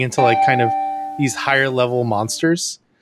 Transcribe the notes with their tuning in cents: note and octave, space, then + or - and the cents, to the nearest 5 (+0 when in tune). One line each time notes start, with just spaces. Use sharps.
D4 +25 G5 -10